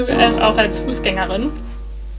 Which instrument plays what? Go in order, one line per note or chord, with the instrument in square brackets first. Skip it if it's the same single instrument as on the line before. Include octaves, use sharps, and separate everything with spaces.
[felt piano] D#2 F3 F#3 A#3 D#4 C#6